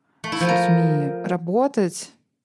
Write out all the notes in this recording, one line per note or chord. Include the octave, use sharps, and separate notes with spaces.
A3
E4
F3
A#4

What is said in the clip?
с людьми работать,